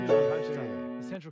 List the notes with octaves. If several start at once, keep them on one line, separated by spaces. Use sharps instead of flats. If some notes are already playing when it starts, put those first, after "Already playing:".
Already playing: B2 B3
A4 C#5